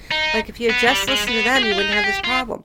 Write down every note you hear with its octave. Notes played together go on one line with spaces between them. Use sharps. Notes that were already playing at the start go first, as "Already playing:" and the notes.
D#4
B3
G3
G#3
B3
G#4
G4
F4
D#4
G#4
G4
F4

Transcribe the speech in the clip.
Like if you had just listened to them, you wouldn't have this problem.